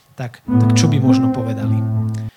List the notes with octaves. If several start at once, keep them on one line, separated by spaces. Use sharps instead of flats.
A2 B3
C4
A2